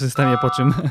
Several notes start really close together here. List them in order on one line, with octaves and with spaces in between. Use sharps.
E6 B5 F#5 D6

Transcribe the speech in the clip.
systemie, po czym